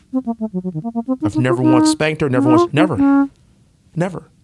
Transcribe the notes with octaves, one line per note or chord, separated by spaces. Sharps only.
C4
A#3
A3
F#3
F#3
D#3
A#3
A#3
C4
D#4
D#4
F4
D#4
C#4
D#4
F4
D#4
C#4